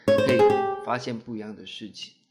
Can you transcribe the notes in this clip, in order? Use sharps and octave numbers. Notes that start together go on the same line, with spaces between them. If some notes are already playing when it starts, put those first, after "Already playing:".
C#5
C5
C5
G#4
G4